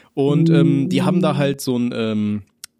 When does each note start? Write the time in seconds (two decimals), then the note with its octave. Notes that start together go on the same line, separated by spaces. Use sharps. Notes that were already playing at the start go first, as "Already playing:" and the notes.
0.28 E3
0.85 F#3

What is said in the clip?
Und ähm, die haben da halt so ein ähm,